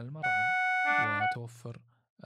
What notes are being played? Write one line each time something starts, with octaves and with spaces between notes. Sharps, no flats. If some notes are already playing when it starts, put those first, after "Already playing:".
F#5
D4
F#5